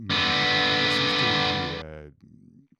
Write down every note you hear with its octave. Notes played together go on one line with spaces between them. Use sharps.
D3 B3